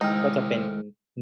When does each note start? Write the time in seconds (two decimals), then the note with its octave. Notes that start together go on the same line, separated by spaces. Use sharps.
0.01 D#3 G#3 D#4 E4 C5 G5 F6